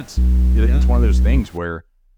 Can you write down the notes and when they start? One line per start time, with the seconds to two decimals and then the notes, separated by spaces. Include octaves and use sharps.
0.17 B1